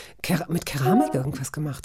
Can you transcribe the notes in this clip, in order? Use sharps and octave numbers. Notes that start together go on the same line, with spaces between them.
F#4
D#4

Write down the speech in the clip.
Ker mit Keramik irgendwas gemacht.